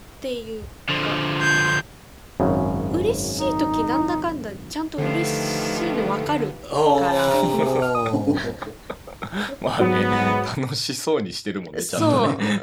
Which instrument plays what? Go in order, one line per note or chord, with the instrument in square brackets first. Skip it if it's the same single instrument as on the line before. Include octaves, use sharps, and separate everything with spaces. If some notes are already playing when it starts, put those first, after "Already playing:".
[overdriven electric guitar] D3 F3
[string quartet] C6 G6 G#6
[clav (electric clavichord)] G#1 F#2 C#3
[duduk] D#4
[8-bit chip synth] D3 [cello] D#3 F3 [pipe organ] A3 [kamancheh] G4 B4
[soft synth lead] A4
A5
F#6
D4
A3
G#4
F6
D#6
[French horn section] G#2 [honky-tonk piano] F#3 [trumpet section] B3